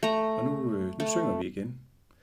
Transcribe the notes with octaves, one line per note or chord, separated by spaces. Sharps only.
A3 A#5
A3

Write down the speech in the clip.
og nu, øh, nu synger vi igen.